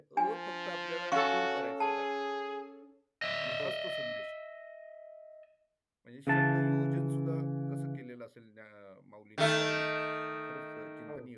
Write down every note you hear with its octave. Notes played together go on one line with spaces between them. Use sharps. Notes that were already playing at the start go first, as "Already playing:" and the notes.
F3 D4 G#5
C#4 F#4 A4 F5 C#6
G#4 A5
D#5 E5
C#3 E3 A5
D#3 A3